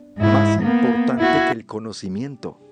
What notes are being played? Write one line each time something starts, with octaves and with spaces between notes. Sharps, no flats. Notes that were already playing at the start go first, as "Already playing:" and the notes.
G#2 E4
A#3 B3
E4 F#4